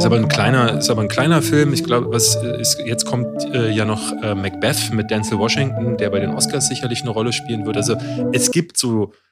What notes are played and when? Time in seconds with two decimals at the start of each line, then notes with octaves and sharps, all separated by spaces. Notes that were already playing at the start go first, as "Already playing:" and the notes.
Already playing: A3 D5
0.08 D3
0.30 D3 E5
0.51 A3
0.65 E5
0.73 D4 D5
0.95 A2
1.17 E3 E4
1.39 A2
1.61 E3 E4
1.83 E3 F#4
2.05 A2 A4
2.27 A2 D5
2.48 D3
2.71 D3
2.92 A3
3.14 D3
3.36 D4 E5
3.57 A3
3.80 A3 F#5
4.01 D4
4.24 D4 F#5
4.46 D4
4.68 A2 F#5
4.89 A3
5.11 A3 A5
5.33 A3 F#5
5.55 A2 E5
5.77 A3 B4
5.99 A3 D5
6.20 D3 F#5
6.43 D3 F#5
6.64 D3 F#5
6.87 D3
7.08 D3
7.30 D3
7.52 D4
7.74 B2 E5
7.96 D4
8.17 B3 B4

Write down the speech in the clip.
Ist aber ein kleiner, ist aber ein kleiner Film. Ich glaube, was ist, jetzt kommt äh, ja noch äh, Macbeth mit Denzel Washington, der bei den Oscars sicherlich eine Rolle spielen wird. Also es gibt so